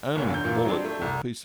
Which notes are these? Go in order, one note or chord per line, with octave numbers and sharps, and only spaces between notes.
F#1 C2 A#3 C#5
D3 G6
E1 A#2 E3 A#3
F#3 G3 C4 D4
A3
C2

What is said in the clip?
only bullet or piece